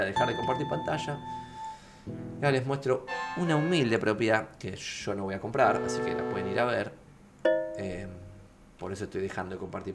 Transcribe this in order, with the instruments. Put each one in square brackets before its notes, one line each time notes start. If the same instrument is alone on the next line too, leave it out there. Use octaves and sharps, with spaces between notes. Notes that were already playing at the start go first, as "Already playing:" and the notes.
[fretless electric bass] E2 B2 F3 [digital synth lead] A5
[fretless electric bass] G#2 B2 E3
[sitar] F3 B3 C4 [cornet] A5
[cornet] C#5
[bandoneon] B2 [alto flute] B3 [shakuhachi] A4
[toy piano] E4 C5 D#5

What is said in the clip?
a dejar de compartir pantalla. Ya les muestro una humilde propiedad que yo no voy a comprar, así que la pueden ir a ver. Em, por eso estoy dejando de compartir